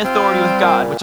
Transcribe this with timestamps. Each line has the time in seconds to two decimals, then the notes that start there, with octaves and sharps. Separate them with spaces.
0.04 C4 F4
0.33 G3
0.62 A#2